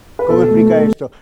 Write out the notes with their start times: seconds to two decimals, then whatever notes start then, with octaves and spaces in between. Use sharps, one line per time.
0.19 B4
0.29 B2 A4
0.48 A3
0.66 A3